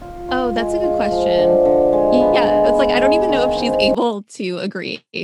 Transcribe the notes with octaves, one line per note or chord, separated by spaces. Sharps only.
F4
F4
G#3
F4
F3
D3
D3
G#3
B3
G#3
B3
G#3
D#3
C4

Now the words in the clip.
Oh, that's a good question yeah it's like i don't even know if she's able to agree